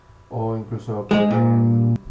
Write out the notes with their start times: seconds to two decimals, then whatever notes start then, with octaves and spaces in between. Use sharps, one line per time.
1.11 G#3
1.31 A#2